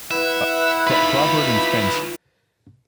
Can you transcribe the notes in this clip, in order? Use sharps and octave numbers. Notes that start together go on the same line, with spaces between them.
E4 B4 E5 F#5
D#4 F4 B4 B5